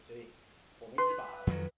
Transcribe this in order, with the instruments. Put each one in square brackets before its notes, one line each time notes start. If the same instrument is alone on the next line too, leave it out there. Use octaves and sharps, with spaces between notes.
[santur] B4 [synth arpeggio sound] C6
[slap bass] F2 D#3 F#3